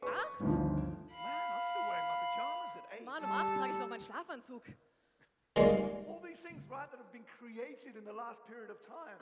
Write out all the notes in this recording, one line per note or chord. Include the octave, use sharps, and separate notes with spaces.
B4 C#6
G1 D2 D#3 F3
F5 B5
G3 A4
D#3 G3 G#3 A#3